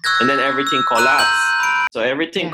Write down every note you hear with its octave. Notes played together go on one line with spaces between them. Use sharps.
C#6 E6 F#6 G#6 A#6
E6
A#5 C6 E6 F#6 D#7
G6 F#7
B5 D7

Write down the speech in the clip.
and then everything collapsed so everything yeah.